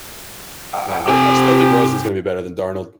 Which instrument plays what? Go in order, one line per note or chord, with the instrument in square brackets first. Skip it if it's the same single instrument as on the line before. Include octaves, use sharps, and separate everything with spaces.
[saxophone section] C3 [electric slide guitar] G4 G5 G#5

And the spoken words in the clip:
uh, I, I still think Rosen's going to be better than Darnold.